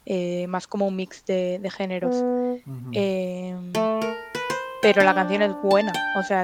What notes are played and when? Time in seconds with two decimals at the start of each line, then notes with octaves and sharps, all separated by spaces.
2.04 B3
3.75 A3
4.02 A#4
4.35 B4
4.50 C5
4.83 G5
5.00 D4
5.71 A5
5.94 G5